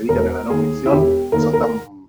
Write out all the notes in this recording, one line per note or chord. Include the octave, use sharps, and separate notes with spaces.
E1 A#4
D#2 D#3 G#4
E4
E1 G4
D#2 D#3 A#4
A#4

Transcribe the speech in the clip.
dedican a la no ficción y son tan